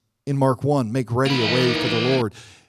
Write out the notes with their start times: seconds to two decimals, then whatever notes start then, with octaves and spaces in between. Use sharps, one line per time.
1.26 E3 A#3 D#4 A#4 B5
1.70 E3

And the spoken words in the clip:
in Mark 1 make ready a way for the Lord,